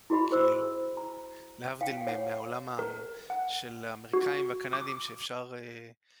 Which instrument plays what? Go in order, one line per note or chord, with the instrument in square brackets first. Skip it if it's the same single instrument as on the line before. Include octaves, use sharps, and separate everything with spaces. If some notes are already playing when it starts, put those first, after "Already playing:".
[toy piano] E4 F#4 G#4 D#5 B5
G#4 C5 E6
A#5
F5 G5
C#5 F#5
[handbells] A#4
F#5
F#4
D6